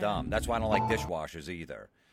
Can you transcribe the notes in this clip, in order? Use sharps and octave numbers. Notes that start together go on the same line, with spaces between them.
A#1 C3 B3
E1 C2 D4
C#2 F#2
A#2 A3 F#4 B4 A5
D2 C#3 D#4